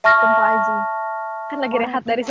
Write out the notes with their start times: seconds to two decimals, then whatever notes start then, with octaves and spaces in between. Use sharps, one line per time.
0.04 E5 A5 C#6 F6 A#6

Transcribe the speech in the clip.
Kunto Aji. Kan lagi Oh, rehat dari Aji.